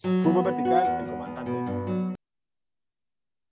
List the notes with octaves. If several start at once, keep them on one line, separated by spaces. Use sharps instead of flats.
F#3
B3
B3
F#4
E2
E2
E2
B2
G2
F#3